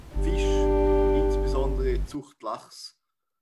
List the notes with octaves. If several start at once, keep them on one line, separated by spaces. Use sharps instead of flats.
G1 D4 G4